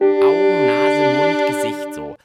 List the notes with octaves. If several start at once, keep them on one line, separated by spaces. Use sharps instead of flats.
D4 G4